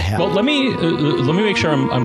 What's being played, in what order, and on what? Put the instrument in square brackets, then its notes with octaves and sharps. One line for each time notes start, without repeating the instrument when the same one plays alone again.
[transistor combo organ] B3 [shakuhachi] G#4
[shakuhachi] F#4
F#4
E4
F4
[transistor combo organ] A#3
[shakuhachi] E4
D#4
E4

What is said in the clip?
have well, let me uh, let me make sure I'm I'm